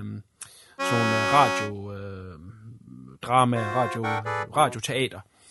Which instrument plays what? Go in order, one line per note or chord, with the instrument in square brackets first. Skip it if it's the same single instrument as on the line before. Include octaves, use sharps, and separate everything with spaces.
[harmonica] F#3 C#4
[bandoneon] F4 F#4 C5
D4 A4 A#4 F#5 G5 C#6
G#4 A4 B4 D5
B2